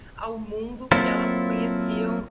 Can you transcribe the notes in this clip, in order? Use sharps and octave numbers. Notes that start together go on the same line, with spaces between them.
F#3 A#3 C4 E4 F4 A4